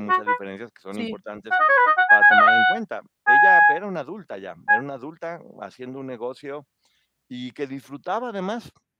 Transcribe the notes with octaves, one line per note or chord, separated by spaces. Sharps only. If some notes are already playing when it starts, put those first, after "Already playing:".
F#4
B4
F#5
D#5
C#5
B4
D#5
F#5
G#5
G#5
F#5
D#5
F#5
G#5
G#5